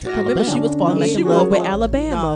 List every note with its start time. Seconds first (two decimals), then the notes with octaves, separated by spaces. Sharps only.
0.06 F#4 D6 F6 A#6
0.47 D3 C#4 D4
1.23 C#4 F#4 G#4 A#4
1.39 C#5
1.73 A1